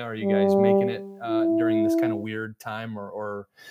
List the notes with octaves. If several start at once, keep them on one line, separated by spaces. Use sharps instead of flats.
G3
E4